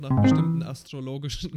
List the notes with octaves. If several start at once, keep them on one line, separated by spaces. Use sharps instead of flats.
C3
G#2
C4
D#3
E3